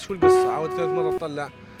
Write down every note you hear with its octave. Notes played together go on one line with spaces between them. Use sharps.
F#4